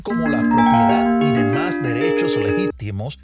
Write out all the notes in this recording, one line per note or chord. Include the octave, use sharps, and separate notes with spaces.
A#3
D4
A#3
A#5
A#3 G#5
G5
A#3 F5
G4
A#3
G4
D4
F4
D4
D4
G#4 A#4
D4
G#4
D4